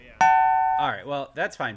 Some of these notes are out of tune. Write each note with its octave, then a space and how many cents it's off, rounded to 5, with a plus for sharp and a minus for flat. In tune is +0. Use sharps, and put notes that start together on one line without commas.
F#5 +30 A5 +25